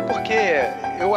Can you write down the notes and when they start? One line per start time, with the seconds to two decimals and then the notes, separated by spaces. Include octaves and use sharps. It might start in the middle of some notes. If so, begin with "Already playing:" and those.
Already playing: A#2 G3 A#3 C#4 E4 E5
0.09 G5
0.15 F#5
0.30 F#5
0.37 G5
0.57 F#5
0.61 G5
0.84 G5
1.00 F#5